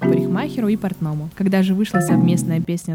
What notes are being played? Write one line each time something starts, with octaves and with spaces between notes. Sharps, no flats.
C#3 F#3 B3 C#4 F4 G4
D#3 F4 F5 E6 A6
C3 G#3 A#3 B3 C#4 D#4